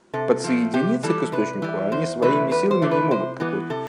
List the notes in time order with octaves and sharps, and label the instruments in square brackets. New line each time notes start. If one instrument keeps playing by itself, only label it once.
[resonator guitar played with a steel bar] C3 A4
F3 A3
C3 G4
E3 G3 A4
C3 B4
E3 G3
E2 C5
C3 E3 A3 B4
E2 B4
C5
C3 E3 A3
B4
C3 C5
E3 B3
C3 A4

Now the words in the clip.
подсоединиться к источнику они своими силами не могут. Как вот